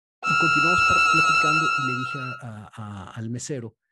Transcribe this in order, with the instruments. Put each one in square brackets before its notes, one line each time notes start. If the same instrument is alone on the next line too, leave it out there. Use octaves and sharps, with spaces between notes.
[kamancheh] E6 F6